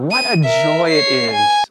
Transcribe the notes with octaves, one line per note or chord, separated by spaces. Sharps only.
D#7
A#4 E5
C#5 C7
G#5